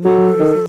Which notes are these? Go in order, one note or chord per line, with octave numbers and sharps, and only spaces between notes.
F#3 A4
D#3